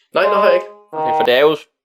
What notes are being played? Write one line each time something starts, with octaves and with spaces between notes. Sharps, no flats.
G#3
D#3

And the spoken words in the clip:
Nej, det har jeg ikke. Okay, for det er jo,